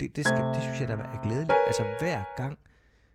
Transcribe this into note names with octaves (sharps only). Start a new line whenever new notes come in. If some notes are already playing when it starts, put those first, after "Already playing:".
C3 A3 G#6
A#4 B4 C#5 G#5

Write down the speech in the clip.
Det, det, skal, det synes jeg, der er glædeligt. Altså hver gang